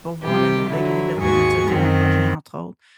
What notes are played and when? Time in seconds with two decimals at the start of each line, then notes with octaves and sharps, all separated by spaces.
0.24 C3 G3 G4
0.69 D3 F#3 E4
1.19 D#2 G#2 F#4 G#4 C#6
1.69 F#2 D#3 C4